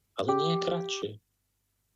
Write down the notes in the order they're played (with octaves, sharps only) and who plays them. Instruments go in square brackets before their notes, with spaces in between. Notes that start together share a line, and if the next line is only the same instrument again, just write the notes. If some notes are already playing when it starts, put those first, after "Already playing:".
[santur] G4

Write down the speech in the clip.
Ale nie je kratšie.